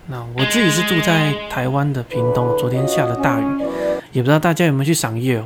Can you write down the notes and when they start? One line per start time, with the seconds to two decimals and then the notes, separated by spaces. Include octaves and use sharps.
0.39 G#3
2.11 E2 D3 B4
2.73 C#4 F4 F#4 C#5 D#5
3.16 C#4
3.60 F#2 E3 B3 D5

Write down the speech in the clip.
那我自己是住在台湾的屏东，昨天下了大雨，也不知道大家有没有去赏月。